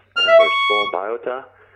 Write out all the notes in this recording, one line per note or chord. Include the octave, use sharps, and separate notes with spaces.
F6
E5
C#6